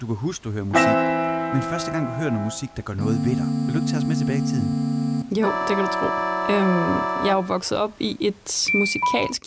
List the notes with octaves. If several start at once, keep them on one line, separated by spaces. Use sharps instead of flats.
E3 C4 E5 A#6 E7
D3 A#3 C4
F#3 E4 D5
D7
B5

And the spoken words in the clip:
du kan huske, du hører musik, men første gang, du hører noget musik, der gør noget ved dig. Vil du ikke tage os med tilbage i tiden? Jo, det kan du tro. Øhm, jeg er jo vokset op i et musikalsk